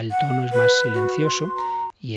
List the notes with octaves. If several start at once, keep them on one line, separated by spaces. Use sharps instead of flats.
F#5
B4
F#4
C6
A#5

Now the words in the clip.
el tono, es más silencioso y